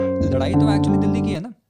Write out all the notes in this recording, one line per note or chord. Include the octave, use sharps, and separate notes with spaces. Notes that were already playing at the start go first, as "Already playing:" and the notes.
Already playing: F#2 C5
F#1
D3
G3